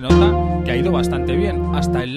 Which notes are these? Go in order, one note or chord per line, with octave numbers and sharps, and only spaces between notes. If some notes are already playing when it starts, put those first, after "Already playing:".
D#2 F3 F4